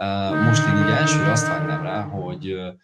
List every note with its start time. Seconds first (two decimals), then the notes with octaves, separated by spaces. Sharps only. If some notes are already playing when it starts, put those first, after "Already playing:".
0.28 D3 D#3 D#4